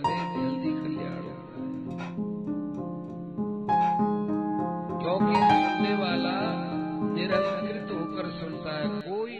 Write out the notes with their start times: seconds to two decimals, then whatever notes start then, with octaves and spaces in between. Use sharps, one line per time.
0.04 F3 A#5
0.35 C4
0.65 D#4
0.96 F3
1.26 F3
1.56 C4
1.86 F3
2.17 G#3
2.47 D4
2.77 F3
3.08 F3
3.38 G#3
3.68 F3 G#5
3.99 G#3
4.28 D#4
4.59 F3
4.89 F3
5.20 G#3
5.35 A#5
5.42 G#5
5.50 D#4 G5
5.79 G#3
6.10 C4
6.40 F3
6.71 D#4
7.01 G#3
7.31 F3 D5
7.61 G#3
7.92 D#4
8.22 F3
8.52 F3
8.83 G#3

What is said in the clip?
में जल्दी कल्याण होता है। क्योंकि सुनने वाला निरहंकृत होकर सुनता है, कोई